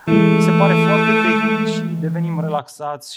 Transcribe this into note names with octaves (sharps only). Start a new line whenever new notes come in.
E3 G#3 A3